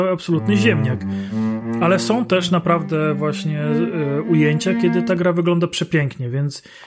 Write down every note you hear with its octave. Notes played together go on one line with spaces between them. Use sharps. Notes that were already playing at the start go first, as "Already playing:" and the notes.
A2
G2
A2
A#2
F3
G3
G3
A#3
A3
A#3
A#3